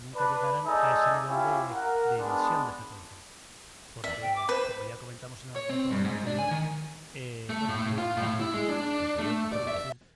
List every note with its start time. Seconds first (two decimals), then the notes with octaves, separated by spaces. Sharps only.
0.15 D4 B4
0.65 G#3 D#4 A4 D5 E5 G#5
1.28 C#4 E4 F4 G4 F5
1.72 A#4 F#5
2.18 G#3 B3 D4
4.04 D5 E5
4.22 G5
4.36 D6
4.49 B4 C5
5.56 C#5
5.70 C4
5.91 G2
6.04 G#2
6.27 D4
6.39 G#5
6.51 D#3
7.50 A3
7.69 A2
7.98 F4
8.17 A2
8.40 E4
8.54 G#3
8.69 D4
9.19 A3
9.52 D5
9.68 E5